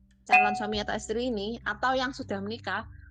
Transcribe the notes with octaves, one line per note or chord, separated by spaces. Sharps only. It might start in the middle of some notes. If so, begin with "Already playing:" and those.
F#5 D#7 E7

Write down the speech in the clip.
calon suami atau istri ini atau yang sudah menikah